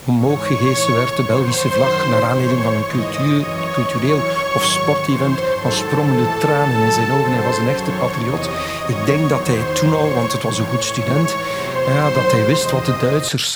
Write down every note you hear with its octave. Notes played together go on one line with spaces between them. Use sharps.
G#2 E3 C#5 C#6
A2 E3
F#2 D#3 F#3 C5 C6
F#2 D#3 F#3
A2 E3 C#5 C#6
G#2 E3 D#5 D#6
F#2 E3 C#5 C#6
F#2 E3 C#5 C#6
G#2 D#3 F#3
F#2 E3 C5 C6
G#2 D#3 F#3 A4 A5
A2 E3 A4 A5
F#2 C#3 F#3 A4 A5
F#2 C#3 F#3 C5 C6
F#2 D#3 F#3 C#5 C#6
E2 C3 E3 D#5 D#6
E2 D#3 F#3 C#5 C#6
E2 D#3 F#3 C5 C6
A2 E3 C#5 C#6
A2 E3 C#5 C#6
G#2 E3 C#5 C#6
E2 C3 F#3 C5 C6
G#2 D#3 F#3
E2 C3 E3 D#5 D#6